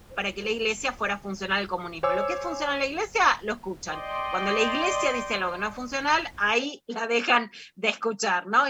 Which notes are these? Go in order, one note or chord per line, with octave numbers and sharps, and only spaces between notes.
C5 C#5 G#5 D6 E6
D5 D#5 G5 C6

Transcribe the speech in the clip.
para que la iglesia fuera funcional al comunismo. Lo que es funcional la iglesia, lo escuchan. Cuando la iglesia dice algo que no es funcional, ahí la dejan de escuchar, ¿no?